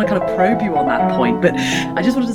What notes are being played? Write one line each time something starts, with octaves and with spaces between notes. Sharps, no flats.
E3 C5
E5
A3
F#5
E3
D3 F#5
E5
F#3 F#5
D3
C3
E3
C4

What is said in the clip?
to kind of probe you on that point. But I just wanted to